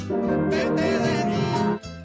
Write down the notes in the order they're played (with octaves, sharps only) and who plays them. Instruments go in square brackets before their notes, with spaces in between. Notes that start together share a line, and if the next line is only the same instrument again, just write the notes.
[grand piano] G3 A#3
D#3 C5
G3 A#3
C5
D#3 A#4
G3 A#3
C3 F5
F3 G#3
C3
F3 G#3 A#5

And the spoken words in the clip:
Vete de mí,